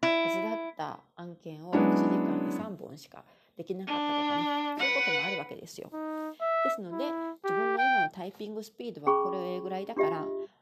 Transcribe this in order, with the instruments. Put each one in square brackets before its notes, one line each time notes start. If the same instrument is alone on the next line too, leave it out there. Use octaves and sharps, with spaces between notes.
[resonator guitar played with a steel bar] E4
[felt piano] F#3 G#3 B3 C#4 D4 E4
[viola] D4
B4 F#5
[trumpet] D#4
E5
E4
G4
G5
[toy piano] C#4 G#4 G#5 B5 C#6
D4 F4 G4 D#5 E5